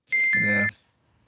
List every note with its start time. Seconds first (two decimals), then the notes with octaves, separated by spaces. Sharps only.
0.12 C7
0.33 A6